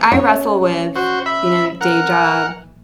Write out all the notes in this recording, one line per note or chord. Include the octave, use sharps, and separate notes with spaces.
C#4 C#5
F#4 C5
E5 B5
A#4 F#5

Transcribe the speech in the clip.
I I wrestle with you know day job,